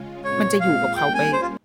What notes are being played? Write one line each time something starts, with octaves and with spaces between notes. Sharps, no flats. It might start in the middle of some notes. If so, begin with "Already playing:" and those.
Already playing: C#3 G#3 C#4 F4
A#2 G#3 C4 F4 C#5
F5
G3 A#3 C#4 G5
G#5
C5
F4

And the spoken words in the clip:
มันจะอยู่กับเขาไป